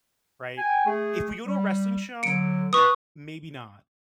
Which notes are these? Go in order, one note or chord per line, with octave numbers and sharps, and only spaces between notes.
G5 G#5
A3 G#4
G3
D3 F#3 C#7 D7
B4 C#6 D#6